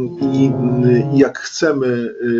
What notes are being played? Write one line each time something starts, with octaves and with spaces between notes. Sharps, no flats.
F3
C#3
C3
C3
C#3
D#3